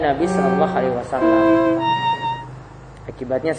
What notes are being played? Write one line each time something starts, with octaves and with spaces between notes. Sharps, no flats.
F#3 G4
E4 C5
A#5